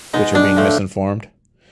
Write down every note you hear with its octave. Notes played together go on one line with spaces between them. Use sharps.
B2 G#3 D#4
D4
A2 F3 A3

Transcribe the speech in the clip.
which are being misinformed,